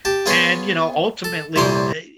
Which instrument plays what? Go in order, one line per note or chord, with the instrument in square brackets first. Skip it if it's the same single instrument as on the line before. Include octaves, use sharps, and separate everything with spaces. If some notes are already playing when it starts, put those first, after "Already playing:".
[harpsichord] G4 A5
B3 F4 G#4 C#5 C6
A4
C2 F2 A#2 C#4 C5 C6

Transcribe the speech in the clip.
And you know ultimately eh,